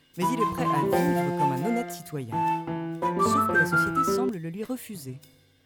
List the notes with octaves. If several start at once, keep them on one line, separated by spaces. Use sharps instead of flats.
E3 B5
C6
E3
C6
B5
G3
F3 G5
F5
A5
F5
E3 A5
E3
F3 B5
G3 D6
A3
D6
E6
F3
G6
E3 F6
E6
G3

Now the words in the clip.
mais il est prêt à vivre comme un honnête citoyen. Sauf que la société semble le lui refuser.